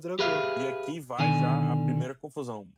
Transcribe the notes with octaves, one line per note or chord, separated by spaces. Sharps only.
G4 G#4 B4 E5 F5
B2 D3 D#3 G#5